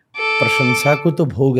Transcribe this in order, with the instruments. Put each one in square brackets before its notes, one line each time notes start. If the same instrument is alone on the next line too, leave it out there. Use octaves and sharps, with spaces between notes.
[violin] A4 D6